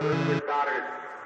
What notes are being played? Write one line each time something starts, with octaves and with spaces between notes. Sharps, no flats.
D#3
C#3 E3